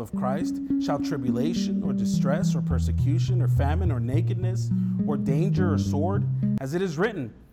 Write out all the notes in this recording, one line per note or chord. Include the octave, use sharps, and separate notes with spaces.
G3
C#4
C#4
C#4
A#3
G3
G3
E3
E3
E2
B2
B2
E2
A#2
A#2
A#2
F#3
G#3
D#3
G2
G2
C3
G#3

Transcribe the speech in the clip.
of Christ? Shall tribulation or distress or persecution or famine or nakedness or danger or sword? As it is written,